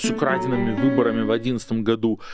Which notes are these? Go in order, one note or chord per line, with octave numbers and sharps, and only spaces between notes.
A3
F#3
G3
C#4